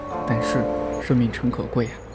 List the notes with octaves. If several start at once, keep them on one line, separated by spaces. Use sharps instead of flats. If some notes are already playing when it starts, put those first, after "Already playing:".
Already playing: D4 C#5
D3 F3 A3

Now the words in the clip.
但是生命诚可贵啊，